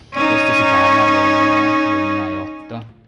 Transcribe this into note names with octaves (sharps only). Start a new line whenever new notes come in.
C#4 D#4